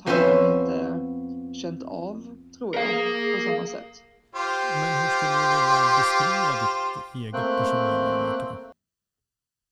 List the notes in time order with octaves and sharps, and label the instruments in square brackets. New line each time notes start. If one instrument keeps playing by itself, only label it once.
[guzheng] F2 F3 B3 C#4 C5 E5
[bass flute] G#4 [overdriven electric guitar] A#4 F5
[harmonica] F4 G4 C5
[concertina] A3 A#3 C4 G5 F#6